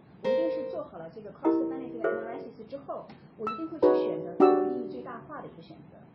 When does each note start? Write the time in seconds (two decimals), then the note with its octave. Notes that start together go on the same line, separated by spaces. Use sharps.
0.24 A#4 C5
1.45 E4 G4 A#4 D#5 A#5
2.04 F#4 G#4 A#4 C5 C#5 E5
3.47 E6
3.82 D#4 F#4 G#4 B4 C#5 A#5
4.40 D4 F#4 G4 D5 F#5 E6